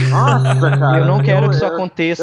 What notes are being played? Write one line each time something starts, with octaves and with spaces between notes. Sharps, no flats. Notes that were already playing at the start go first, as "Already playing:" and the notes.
Already playing: C3
C#3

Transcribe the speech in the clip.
Nossa, cara. Eu não quero eu, que isso eu, aconteça.